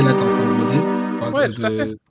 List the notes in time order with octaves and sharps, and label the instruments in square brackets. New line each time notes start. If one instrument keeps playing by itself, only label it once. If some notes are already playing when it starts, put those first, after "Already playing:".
Already playing: [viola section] G3 B3 D#4 G4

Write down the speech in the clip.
Là, tu es en train de rôder. ouais, tout à fait.